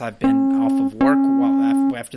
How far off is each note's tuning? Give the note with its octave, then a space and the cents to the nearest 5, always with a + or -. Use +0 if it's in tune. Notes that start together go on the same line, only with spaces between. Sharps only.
C#4 -40
C#4 -25